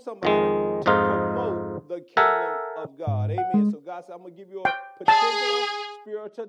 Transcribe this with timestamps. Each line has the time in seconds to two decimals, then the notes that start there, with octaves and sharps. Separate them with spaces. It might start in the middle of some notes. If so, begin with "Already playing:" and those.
0.23 F2 D#3 G#3
0.86 F2 G#2 D#4 F4
2.17 A4 A#4 E5 F#5 G#5
3.07 G#2
3.38 F#5
3.54 G#3
4.65 G5
5.08 G#4 A5